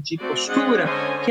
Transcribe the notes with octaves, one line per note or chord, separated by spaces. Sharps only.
A3 C4 F#4 D5
G#3 C4 D4 D#5 F#5
D3 C#4 C5 C#5 D#5 G#5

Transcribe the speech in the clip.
de postura que